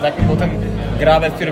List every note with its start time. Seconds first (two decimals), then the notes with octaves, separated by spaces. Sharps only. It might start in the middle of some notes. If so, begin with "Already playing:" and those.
0.19 G#1 F3